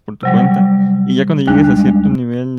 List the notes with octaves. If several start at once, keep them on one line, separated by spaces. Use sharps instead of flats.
C3 F#3 G3
D#2 G3 G#3 D4 F#6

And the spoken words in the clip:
por tu cuenta, y ya cuando llegues a cierto nivel